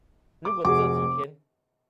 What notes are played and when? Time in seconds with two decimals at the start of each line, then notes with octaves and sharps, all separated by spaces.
0.45 D6
0.65 F1 F#4 G#4 D6